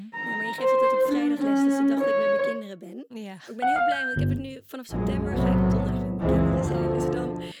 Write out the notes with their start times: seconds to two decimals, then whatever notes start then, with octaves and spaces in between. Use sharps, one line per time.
0.15 A#5
0.61 C5
1.08 D4
1.40 C#4
2.00 C#5
3.62 F#5
3.76 F5
3.92 G6
4.16 G1
4.91 A#1 F#2 G#3
5.30 B1 A2 C3 F#3 B3
6.21 F#1 C#2 A#2 E3 G#3 C4
6.62 D2 B2 D3 F3